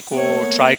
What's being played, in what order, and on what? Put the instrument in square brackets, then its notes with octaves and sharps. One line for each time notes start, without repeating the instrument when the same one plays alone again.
[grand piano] B3
[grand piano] A#3 [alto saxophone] C#5
[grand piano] A3
A#3
B3